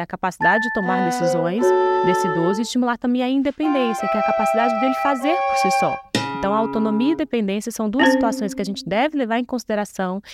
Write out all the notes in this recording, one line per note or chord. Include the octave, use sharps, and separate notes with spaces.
A5 A6
B3
C5
F#4 A4 C#5
F4 G5
E5
C#5 G5
C#3
C4 C#4 C5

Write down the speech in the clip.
a capacidade de tomar decisões desse idoso, e estimular também a independência, que é a capacidade dele fazer por si só. Então, a autonomia e dependência são duas situações que a gente deve levar em consideração